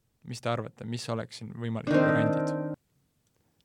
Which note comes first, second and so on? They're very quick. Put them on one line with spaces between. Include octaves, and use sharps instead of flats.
D4 D#3 C4